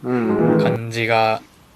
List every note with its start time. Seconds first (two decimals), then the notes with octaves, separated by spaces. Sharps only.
0.23 F#3
0.29 G#3
0.40 E3
0.48 D#3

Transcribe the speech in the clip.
感じが、